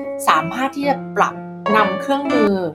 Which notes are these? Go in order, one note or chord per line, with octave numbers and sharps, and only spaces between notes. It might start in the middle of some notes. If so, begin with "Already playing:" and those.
Already playing: C#4
E4
F3
F3
C#5
C#4 D5
D4 E4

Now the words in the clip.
สามารถที่จะปรับนำเครื่องมือ